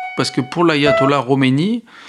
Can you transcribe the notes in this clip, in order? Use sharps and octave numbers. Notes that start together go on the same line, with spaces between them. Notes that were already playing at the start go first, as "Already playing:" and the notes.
Already playing: F#5
E5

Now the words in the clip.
Parce que pour l'ayatollah Khomeini,